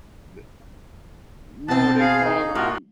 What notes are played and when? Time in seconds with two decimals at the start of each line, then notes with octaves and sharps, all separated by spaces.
1.68 B2 C4 A5
2.00 G#4 F5
2.24 D#4
2.55 A2 F4 F#4 A#4